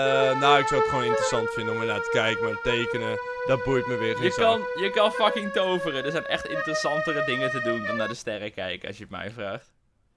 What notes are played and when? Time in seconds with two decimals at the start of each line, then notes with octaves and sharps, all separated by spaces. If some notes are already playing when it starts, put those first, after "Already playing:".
0.05 A4
0.12 A#4
0.20 A4
1.13 C#5
1.20 C5
1.27 B4
1.35 A#4
2.65 B4
2.79 A#4
2.92 B4
5.14 C5
5.25 C#5
6.55 D#5
7.85 D5
7.98 C#5